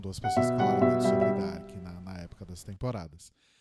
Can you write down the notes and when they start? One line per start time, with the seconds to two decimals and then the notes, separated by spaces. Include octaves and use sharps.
0.24 F#5
0.36 B2 E5
0.59 G3 F#5
0.81 B2 E5
1.04 G3 E5
1.21 E5